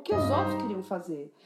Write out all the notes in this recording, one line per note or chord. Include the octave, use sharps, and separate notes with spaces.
G2 D#5
G3 D#4 C5
A#5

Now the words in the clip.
que os outros queriam fazer.